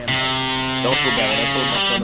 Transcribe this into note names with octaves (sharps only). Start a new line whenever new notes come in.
C3
D3
C#3
C3
C#3
F#3
G3